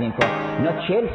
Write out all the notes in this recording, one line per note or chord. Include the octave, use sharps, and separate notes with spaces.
D#3 G#3 C#4 D#4 G4 G#4